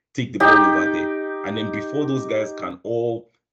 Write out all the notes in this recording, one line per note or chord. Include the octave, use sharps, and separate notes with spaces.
D#4 G4